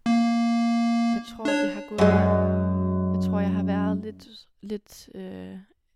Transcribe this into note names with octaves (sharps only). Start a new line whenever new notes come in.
A#3
D4 C#5
F#2 G#3